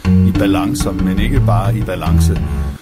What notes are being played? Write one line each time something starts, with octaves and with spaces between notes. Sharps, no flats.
F#2
D3
D3
F#2
D1
A2
A#2
D3
E2
C#2